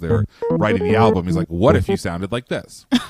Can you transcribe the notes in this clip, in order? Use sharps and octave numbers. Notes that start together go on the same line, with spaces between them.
G#2 A#3 A#4
A#4
E3 B3 B4
A#3 A#4
G#4
G#2 A3 A4
E3
F#2 G#3 G#4
G3 G4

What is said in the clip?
they're writing the album. He's like, "What if you sounded like this?"